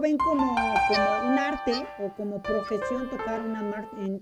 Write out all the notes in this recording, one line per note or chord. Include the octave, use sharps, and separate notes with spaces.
C6
A5
G5
G5
D5
D5
C5
A4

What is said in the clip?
ven como, como un arte o como profesión tocar una en,